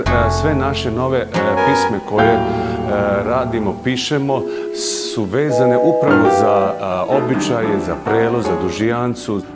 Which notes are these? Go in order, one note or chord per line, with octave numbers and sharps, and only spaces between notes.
F1 A3 F#4 G#4
F#2 F#3
B3 A#4 G#5
D#1 A2 F#3 F5 G5 G6
F4 G#4
B4 D#5 G#5
G2 E4 A#4 F6
G4 B4 F5
B2 A3 D#4 A4
C2 F#2 D#3 D4
C2 E3 F3 D4
A3 C4 F#4 A#4 D5
F3 G#3 G#4 C#5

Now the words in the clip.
uh, sve naše nove uh, pisme koje uh, radimo, pišemo, su vezane upravo za uh, običaje, za prelo, za dužijancu.